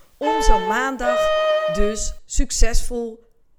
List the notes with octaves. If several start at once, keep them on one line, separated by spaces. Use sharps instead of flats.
A4
D#5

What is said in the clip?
om zo'n maandag dus succesvol